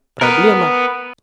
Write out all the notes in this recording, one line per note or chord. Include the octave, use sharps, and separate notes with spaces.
B3 A#4